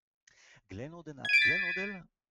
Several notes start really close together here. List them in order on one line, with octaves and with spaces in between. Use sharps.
G#6 D#7 D7 A6 B6